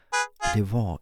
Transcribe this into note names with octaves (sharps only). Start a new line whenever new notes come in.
G#4 B4
F4 G#4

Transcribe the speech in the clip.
Och det var